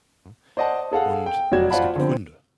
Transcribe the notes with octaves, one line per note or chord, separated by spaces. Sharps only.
C5 D5 D#5 F#5 A5
G#4 A4 F5 F#5
G5
F1 F#3 F#4 D5 G#6 E7
F4 C5 D5 F#5 A5 B5
D3 F3 C4